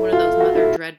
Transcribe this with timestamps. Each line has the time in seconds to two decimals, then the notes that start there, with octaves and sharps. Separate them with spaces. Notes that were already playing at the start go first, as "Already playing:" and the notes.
Already playing: E4 A4
0.13 F4
0.40 F#4
0.55 E4